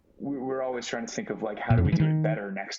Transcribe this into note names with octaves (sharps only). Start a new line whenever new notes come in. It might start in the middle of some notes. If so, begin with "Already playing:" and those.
A#2
F2
C#3
E3
D#3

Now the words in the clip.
we- we're always trying to think of like how do we do it better next